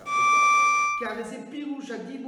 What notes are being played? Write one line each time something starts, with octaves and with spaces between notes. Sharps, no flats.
D6